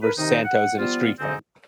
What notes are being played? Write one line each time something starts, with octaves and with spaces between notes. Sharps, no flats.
A#4 B4
D#2 C3 D#3 D#4
F#5
F3 G3 B3 F4
D2 G#2 D3 C4 D#4 G#5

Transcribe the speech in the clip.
versus Santos in a street fight.